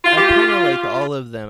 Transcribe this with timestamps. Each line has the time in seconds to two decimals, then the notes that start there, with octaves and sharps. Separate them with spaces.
0.05 F4
0.16 G4
0.27 F4